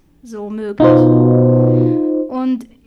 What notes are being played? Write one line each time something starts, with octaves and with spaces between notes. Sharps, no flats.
B2 D#4 F4 C5